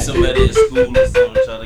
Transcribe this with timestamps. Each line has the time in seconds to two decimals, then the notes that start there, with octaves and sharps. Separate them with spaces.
0.15 F4
0.36 G4
0.55 A4
0.76 B4
0.95 C5
1.15 B4
1.35 C5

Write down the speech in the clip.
somebody at school or something try to